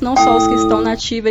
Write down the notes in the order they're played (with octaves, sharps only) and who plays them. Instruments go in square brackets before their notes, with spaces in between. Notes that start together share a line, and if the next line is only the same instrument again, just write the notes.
[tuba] A2 [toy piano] G5 [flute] D#6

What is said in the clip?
não só os que estão na ativa